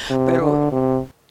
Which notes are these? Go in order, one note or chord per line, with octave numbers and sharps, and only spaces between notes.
C3
D3
C3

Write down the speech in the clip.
pero